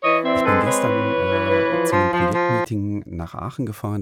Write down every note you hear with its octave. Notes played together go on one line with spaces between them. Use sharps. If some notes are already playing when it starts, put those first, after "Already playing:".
E3 C#5 D#5
C4 D5 E5
G#3 A4 B4
C4 B4 C#5
E3
E3
E3
E3
F3
F3
F3
F3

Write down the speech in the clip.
Ich bin gestern äh, zu einem Projektmeeting nach Aachen gefahren.